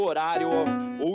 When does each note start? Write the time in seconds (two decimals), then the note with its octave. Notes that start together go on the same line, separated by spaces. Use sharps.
0.35 F#4
0.51 C#4
0.66 B3